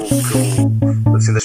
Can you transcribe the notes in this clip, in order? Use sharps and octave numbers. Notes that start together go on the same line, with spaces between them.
B2 C#4
B2 C4
A2 C#4
A2 C#4
A2 D4